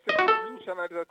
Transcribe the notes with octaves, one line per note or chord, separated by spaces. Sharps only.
D#5
F#4
A4